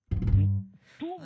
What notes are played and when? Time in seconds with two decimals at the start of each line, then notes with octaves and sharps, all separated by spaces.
0.11 G2
0.17 F3
0.22 A2
0.27 F3
0.32 G2